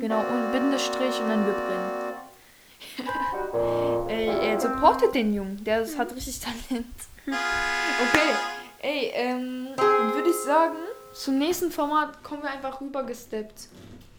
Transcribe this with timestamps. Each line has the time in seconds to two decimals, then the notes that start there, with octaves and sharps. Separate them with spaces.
0.10 A#3 C4 F#4 D5
3.07 C5 G#5 B5
3.33 G3 D#4 F#4
3.53 F2 A#2
4.05 F2
4.27 E2 E3 G3 E4 F4
4.61 C4
7.33 B3 F4 G#4
9.78 C4 G#4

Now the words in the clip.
Genau, und Bindestrich und dann wir brennen. Ey, äh, supportet den Jungen, der ist, hat richtig Talent. Okay, ey, ähm, dann würde ich sagen, zum nächsten Format kommen wir einfach rüber gesteppt.